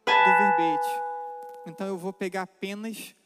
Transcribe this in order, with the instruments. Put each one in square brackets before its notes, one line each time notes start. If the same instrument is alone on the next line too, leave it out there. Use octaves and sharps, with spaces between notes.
[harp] B4 G#5 A5